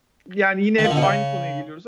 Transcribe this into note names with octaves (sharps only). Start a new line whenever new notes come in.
D#3
F3
D3
B2
C#3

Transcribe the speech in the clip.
yani yine hep aynı konuya geliyoruz